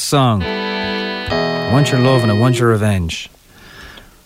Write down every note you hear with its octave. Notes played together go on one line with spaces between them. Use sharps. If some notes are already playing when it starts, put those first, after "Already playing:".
G3 B3 E4 A4
E2 B2 D#5
F4